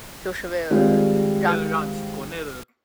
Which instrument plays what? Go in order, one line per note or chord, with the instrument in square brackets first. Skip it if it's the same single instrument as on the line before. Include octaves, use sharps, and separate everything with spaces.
[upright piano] D#3 G3 G#3 C4 D4 F4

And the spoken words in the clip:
就是为了让为了让国内的。